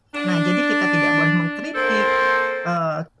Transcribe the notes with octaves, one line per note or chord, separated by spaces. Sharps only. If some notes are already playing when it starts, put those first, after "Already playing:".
D4
A#3 C4 A4 C5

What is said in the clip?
Nah, jadi kita tidak boleh mengkritik, uh,